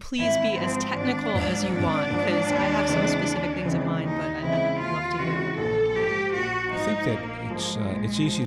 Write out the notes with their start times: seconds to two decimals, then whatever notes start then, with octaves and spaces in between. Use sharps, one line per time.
0.19 G#1 E4
0.57 G#2 F3 C4
0.95 G#1 D4
1.34 G#2 F3
1.72 G#1 D4
2.11 G#2 F3
2.50 D#2
2.88 C#3 E3 G#3 C4
3.26 D#2
3.65 C#3 E3 G#3 C4
4.03 D#2 D#4
4.41 C#3 E3 G#3 C4 E4
4.80 D#2 F4
5.18 C#3 E3 G#3 C4 F#4
5.58 A#1 A4
5.95 G#2 F3 G4
6.34 A#1 F#4
6.72 G#2 F3 D#4
7.11 A#1 A#3
7.50 G#2 F3 G#3
7.88 A#1
8.26 F3